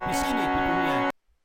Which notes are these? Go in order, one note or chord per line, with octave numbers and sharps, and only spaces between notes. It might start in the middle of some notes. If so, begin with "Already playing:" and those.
Already playing: B2 F#3
C#4